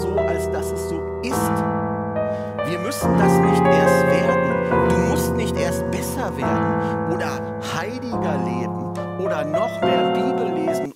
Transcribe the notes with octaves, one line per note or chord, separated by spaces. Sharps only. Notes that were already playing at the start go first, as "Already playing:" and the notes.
Already playing: E2 B2 G3 A#4
E5
G#2 E3 A3
D#5
D5
F2 C#3 F3 A#3 G#4
G4
G#4
C#5
C5
C#5
C5
B4
E2 C3 F3 A#3 B4
C#5
G#2 E3 A3
G#2 F3 G#3
D5
D#5
E5
B2 F#3 A3 C4 F5
E5